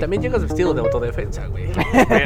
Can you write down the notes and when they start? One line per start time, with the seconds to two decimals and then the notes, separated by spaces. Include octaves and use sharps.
0.17 D#2
0.36 D2
0.50 D#3
0.66 D#3
0.84 C#5